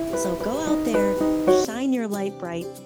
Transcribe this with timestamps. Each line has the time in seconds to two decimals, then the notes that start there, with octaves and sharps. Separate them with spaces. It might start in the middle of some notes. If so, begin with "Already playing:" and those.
Already playing: E4
0.13 B4
0.40 B4
0.67 D#4
0.94 B4
1.20 D#4
1.47 F#4 C#5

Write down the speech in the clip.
So go out there, shine your light bright,